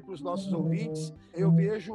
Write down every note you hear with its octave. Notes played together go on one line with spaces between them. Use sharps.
C#4
G3
F#3
D#3
E3
D#3
E3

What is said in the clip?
para os nossos ouvintes, eu vejo